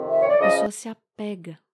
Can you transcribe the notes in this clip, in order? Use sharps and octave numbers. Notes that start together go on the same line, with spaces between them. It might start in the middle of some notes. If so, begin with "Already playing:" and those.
Already playing: F2 C3 D#3
E5
C#5
D5
C#3 F3 D#5